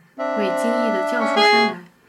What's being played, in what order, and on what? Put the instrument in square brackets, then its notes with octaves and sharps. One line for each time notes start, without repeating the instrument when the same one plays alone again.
[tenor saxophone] C4 [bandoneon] D4 E5
[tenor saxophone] C#4
G#4
[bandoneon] C3 F#4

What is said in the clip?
会惊异地叫出声来，